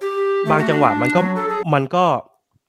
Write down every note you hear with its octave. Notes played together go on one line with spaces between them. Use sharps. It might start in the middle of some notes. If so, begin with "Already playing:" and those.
G4
A3
F#4
D4
F#3
A4
G#4